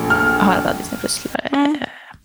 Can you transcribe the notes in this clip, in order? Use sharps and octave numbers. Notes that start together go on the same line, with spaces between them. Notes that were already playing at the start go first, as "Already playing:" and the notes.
Already playing: A#1 A#2 A3
F6